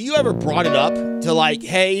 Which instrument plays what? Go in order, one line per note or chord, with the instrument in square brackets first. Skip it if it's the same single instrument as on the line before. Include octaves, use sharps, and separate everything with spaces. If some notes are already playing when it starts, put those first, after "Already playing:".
[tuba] A#1
[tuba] A#3 [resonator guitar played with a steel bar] F#4 D5 D#5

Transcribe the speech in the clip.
you ever brought it up to like, hey,